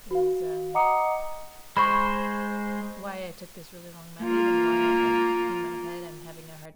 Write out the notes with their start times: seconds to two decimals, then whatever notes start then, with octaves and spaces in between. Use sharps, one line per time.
0.11 F#4 F5
0.74 D#5 F#5 A#5 D6 D#6 C#7
1.77 G#3 C5 B5 C#6
4.23 A#3 F4